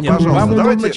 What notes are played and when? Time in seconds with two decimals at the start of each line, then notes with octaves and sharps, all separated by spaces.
0.09 F#3
0.19 E3
0.30 C#3
0.40 G#2
0.50 A3